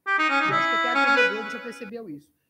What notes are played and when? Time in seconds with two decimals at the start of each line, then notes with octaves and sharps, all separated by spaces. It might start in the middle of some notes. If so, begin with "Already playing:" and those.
0.07 G4
0.19 D#4
0.30 C#4
0.41 D#4
0.51 E4
0.95 C#4
1.06 C#4
1.16 B4